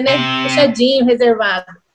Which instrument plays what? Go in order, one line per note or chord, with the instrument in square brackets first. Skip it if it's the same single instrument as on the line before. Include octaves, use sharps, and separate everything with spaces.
[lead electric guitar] C3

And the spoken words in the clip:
né, fechadinho, reservado.